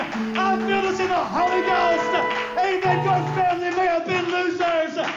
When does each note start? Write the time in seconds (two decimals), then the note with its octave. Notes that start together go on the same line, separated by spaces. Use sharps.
0.14 A3
1.39 A3 B4 B5
2.85 B2 D3 A#5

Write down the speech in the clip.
I feel this in the Holy Ghost. Amen. Your family may have been losers,